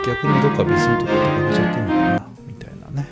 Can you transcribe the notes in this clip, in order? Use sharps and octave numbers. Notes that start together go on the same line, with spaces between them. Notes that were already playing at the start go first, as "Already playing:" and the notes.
Already playing: G4
D3 F3 G#3 D#4
G2 D#3 A#3 F4
D3 G#3 D#4 F4 G4 C5
F3 G#3 D4
F3 C4 D#4 F4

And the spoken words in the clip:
逆にどっか別のとこ出かけちゃってんのかなみたいなね。